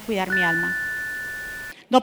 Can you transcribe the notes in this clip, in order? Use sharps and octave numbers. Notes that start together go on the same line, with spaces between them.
F#6 A6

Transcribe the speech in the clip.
cuidar mi alma. No